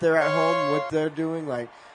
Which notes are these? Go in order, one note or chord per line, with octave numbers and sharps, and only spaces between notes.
C#5 F5 C6 C#6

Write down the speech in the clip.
they're at home, what they're doing, like